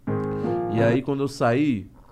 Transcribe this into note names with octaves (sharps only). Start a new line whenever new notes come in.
G#2 D#3 G#3 C4
A#2 F3 A#3
C#3 F3 C4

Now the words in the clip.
E aí, quando eu saí,